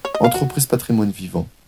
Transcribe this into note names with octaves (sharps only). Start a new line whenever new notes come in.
C#5
D#5
F5
F#4